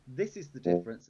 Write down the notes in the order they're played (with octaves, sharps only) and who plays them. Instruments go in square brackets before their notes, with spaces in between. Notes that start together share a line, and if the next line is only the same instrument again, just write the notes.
[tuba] F2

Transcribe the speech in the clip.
This is the difference.